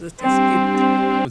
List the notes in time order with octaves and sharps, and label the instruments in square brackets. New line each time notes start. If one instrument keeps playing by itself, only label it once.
[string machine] G3 D4 G4 C5 [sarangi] C4
[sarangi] C4